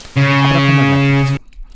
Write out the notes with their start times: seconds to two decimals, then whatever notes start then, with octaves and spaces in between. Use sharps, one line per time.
0.16 C#3